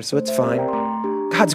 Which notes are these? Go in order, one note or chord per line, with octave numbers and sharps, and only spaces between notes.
A3 C5
C5 E5
C4 G4 A#4 D5
G5 A#5
C6
A3 A#5 D6
D4 G4
D4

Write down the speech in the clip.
so it's fine. God's